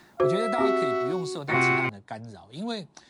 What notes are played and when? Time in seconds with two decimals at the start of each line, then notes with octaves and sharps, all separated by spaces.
0.20 F#4 C5 E5
0.58 C4 F#4 G4
1.49 C3 F4 F#4